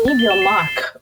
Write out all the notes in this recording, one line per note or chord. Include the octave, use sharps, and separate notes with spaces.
A6
G7
E7
C7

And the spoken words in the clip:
leave your mark